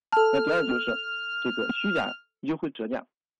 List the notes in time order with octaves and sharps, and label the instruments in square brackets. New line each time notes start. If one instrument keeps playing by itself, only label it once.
[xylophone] A4 A5 [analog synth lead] F6